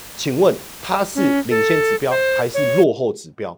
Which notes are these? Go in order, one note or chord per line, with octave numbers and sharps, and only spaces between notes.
C#4
A4
C5
C#5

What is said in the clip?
请问它是领先指标还是落后指标？